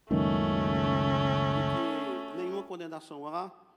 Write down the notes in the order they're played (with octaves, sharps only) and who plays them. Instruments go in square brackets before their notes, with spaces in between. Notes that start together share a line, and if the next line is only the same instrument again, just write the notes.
[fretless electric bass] F#1 C#2 D#3 [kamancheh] A3 C#4